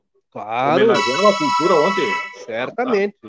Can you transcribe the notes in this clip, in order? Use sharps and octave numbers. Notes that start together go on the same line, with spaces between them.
B5 C#6 E6